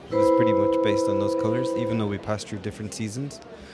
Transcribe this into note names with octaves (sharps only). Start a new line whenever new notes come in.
E4 B4 C5 B5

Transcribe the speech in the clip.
It was pretty much based on those colours, even though we passed through different seasons.